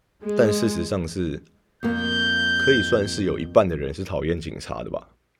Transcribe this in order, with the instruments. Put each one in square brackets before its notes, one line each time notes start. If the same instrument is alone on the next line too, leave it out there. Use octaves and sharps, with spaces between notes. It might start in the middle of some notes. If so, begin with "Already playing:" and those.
[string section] G#3
[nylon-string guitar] F2 A#3 [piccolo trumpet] G6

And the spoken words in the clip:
但事实上是，可以算是有一半的人是讨厌警察的吧。